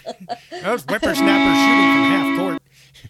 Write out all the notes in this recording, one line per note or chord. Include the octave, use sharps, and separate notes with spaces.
C#4 E4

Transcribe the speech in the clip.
Those whippersnappers shooting from half court.